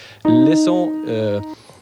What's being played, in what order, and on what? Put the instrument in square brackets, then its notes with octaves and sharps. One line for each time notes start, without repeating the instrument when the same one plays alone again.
[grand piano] D#4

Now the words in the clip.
laissons... Euh,